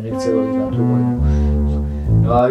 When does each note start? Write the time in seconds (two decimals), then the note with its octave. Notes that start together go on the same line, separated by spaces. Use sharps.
0.11 C4
0.73 B2
1.19 D2
2.06 A1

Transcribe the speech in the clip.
nechcelo ísť na tú vojnu. No a